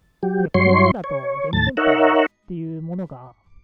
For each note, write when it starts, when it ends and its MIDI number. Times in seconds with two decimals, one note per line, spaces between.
0.23 0.45 54
0.23 0.45 67
0.54 0.91 43
0.54 0.91 54
0.54 0.91 73
0.54 0.91 84
1.04 1.51 73
1.53 1.69 39
1.53 1.69 45
1.53 1.69 81
1.53 1.69 93
1.77 2.26 63
1.77 2.26 70
1.77 2.26 73
1.77 2.26 76
1.77 2.26 78